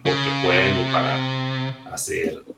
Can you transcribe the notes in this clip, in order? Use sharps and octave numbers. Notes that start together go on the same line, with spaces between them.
C#3
C3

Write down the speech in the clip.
porque pueden y para hacer